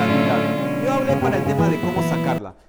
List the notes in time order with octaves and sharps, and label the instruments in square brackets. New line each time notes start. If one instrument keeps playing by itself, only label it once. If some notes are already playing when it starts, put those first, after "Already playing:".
Already playing: [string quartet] A2 F#3 A3 C#4 F4
[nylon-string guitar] D3
[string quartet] B2 G#3 C#4
[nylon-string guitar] C#3
C3
C#3
C#3
[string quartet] A#2 F#3 B3 E4 [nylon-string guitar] E3
[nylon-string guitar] F3
E3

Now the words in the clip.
anular. Yo hablé para el tema de cómo sacarla.